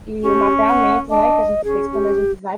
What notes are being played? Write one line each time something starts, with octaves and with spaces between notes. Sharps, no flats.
C#4 G4
F#5
D4 D#5
C#4 G#4
G4